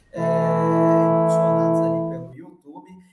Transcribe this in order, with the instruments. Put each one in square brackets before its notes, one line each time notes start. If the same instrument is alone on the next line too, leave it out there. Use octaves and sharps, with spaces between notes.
[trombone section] E3 A3 E4